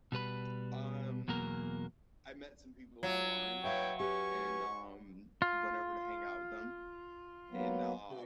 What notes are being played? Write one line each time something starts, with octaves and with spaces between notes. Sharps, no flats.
B2 G3 B4 B5
E2 B2 F#3 A#3 A#4
F#3 F4
B4 C#5 E5 F5 G5
G4 B4 G#5 C#6
F4
F#3 A#3 B3